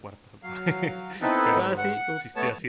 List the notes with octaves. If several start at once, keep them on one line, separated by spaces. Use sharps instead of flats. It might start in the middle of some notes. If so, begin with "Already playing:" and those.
F#3 F5
B3 C4 D#4 E4 A4 B4
F#5
A3 B3 C#5 A5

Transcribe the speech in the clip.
cuarta. Pero si, si, así